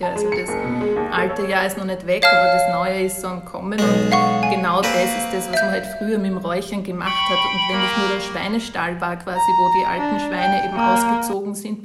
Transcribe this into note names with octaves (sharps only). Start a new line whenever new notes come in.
A5
G#3
C#7
F#1
B2
G#3
D#2
A4
C#5
C#5 F5 A5 F6
B1 G#3
F5 F#5 C#6
G#5
A#3 C4 B4
E5 G6
G5 B5 C#6
A#3
A#5
D4
G5
A#3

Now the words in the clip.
Ja, also das alte Jahr ist noch nicht weg, aber das neue ist so am Kommen und genau das ist das, was man halt früher mit dem Räuchern gemacht hat. Und wenn das nur der Schweinestall war, quasi, wo die alten Schweine eben ausgezogen sind,